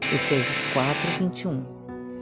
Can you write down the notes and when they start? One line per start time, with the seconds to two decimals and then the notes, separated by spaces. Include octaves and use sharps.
0.02 D3 C4